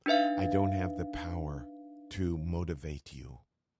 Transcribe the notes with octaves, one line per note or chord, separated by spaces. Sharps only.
D4 D#4 B4 E5 F5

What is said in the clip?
I don't have the power to motivate you.